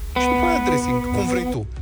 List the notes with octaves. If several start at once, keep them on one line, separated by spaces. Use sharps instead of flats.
B3